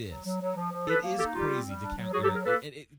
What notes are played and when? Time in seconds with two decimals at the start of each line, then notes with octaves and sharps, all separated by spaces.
0.09 F#3
0.25 F#3
0.41 F#3
0.56 F3
0.71 F3
0.87 F3 A4 B4
1.03 A#3
1.19 D#4 G4 A4
1.34 G3 F4 G4
1.51 C4
1.65 G3
1.82 D4
1.97 F#3
2.13 F#3 F#4 G#4
2.24 G4 A4
2.28 F#3
2.33 G#4 A#4
2.45 A#3 A4 B4